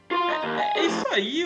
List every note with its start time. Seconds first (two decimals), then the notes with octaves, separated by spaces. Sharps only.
0.11 F4 C6
0.30 D#5 A#5
0.43 D#2
0.59 G#5
0.75 G4 G#4
0.88 A2 F3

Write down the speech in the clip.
é, é isso aí.